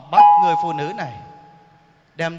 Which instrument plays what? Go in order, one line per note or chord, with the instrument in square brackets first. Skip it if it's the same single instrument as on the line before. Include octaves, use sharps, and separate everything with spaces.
[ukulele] G#5 B5